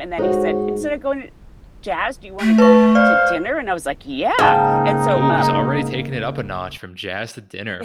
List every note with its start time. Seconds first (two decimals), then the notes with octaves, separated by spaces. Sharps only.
0.18 G#2 D#4 F#4 A4 C5 C#5
2.40 A3
2.58 B4 A5 C#6
2.95 C5 D5 F5
4.39 G#2 C#3 A#3 D#4 F5 G5 A5